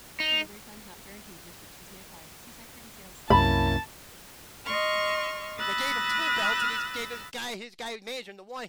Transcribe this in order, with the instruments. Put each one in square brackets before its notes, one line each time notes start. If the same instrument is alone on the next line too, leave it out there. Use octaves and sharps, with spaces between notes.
[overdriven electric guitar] D#4
[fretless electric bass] C2 F#2 [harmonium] A#3 C#4 E4 [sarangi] A5 [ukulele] B5
[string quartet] D#5 C6 C#6 F6
B5 D#6 E6 F#6 A6 A#6